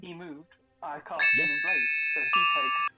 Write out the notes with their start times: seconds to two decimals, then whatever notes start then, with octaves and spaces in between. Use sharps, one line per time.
1.19 G#6 A6 C#7 E7
1.68 D#7
2.33 D6 F7